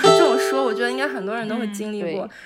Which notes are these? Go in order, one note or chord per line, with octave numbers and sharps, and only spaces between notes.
G4 A4 E5